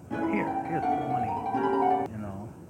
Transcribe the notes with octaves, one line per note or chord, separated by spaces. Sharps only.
C#4 E4 G4 B4 D5
B5
A#5
G5
G5
D4 A#4 F#5
E5
D5
F#5
G5
A#5
B5
G5
C#4 G4 A#4 A#5
B5
A#5
F#5
D5